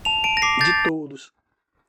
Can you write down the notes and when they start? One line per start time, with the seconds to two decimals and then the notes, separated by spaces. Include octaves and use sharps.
0.05 A5 F7
0.24 A5 D7
0.37 A#6
0.42 D6 C7
0.61 G6 A6